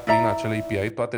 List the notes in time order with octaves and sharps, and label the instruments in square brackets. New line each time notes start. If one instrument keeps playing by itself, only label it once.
[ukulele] E4 D5 E5 A#5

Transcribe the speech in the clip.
prin acel API toate